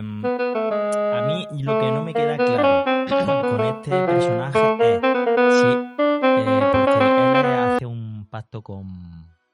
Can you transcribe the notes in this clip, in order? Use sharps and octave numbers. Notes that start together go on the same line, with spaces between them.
B3
B3
A3
G#3
A3
A#3
B3
D4
C#4
C4
C#4
C#4
B3
A3
F#3
F3
A3
A#3
C4
B3
A#3
B3
D4
C4
C4
C#4
C4
C#4
C4
C4
B3